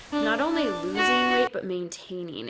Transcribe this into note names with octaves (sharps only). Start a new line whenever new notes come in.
D4
D4
F#4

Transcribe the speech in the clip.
not only losing weight, but maintaining.